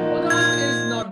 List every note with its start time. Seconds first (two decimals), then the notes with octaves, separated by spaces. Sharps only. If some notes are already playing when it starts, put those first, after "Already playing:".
Already playing: A#2 F3 A#3 D#4 F#4
0.30 A#2 G#6